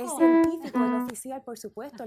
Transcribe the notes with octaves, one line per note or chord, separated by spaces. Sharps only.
E4
B3